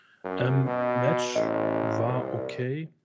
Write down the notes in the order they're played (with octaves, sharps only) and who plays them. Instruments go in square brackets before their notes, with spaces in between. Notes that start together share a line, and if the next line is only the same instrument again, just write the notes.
[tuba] F#2
B2
[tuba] A1 [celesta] D#5
[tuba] C2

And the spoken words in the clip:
Ähm, Match war okay.